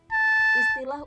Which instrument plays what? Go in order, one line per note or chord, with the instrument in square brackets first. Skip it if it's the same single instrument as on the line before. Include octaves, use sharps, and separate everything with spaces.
[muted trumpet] A5